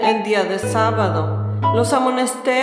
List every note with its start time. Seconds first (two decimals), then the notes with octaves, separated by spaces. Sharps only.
0.03 G#5 A5
0.63 G#2 B4
1.62 C#4 E5 B5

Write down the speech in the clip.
en día de sábado los amonesté